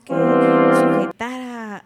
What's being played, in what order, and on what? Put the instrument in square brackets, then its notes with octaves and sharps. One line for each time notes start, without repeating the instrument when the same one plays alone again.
[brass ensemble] E3 G3 B3 C4 D4 F4